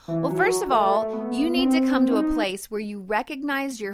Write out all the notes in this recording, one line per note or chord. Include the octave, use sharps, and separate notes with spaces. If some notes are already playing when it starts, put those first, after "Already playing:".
E3
E3
F#3
A3
B3
C4
C4
D#4